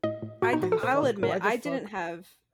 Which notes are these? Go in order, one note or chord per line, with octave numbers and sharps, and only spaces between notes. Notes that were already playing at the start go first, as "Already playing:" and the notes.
A2 D#5
A2
A2 F#4
D#4
A2 F#4
A4
A#2 C5
A#2
A2 A#4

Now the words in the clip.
i i'll fuck- admit why the I didn't have